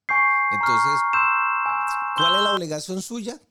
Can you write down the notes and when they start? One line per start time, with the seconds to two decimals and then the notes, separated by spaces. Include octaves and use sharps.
0.09 G#5 C#6 G6 C7
0.61 A#5 C#6 F6
1.13 C6 E6 G6 E7
1.66 G#5 E6 G6
2.17 C6 E6 G6 G7